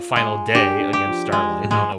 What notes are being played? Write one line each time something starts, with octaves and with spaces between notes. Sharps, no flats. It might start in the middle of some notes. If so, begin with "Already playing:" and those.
Already playing: F4
G#3
D4 G4
D4
G4
F3
G#3
G#3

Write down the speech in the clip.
final day against Starlight. Mm-hmm. I don't know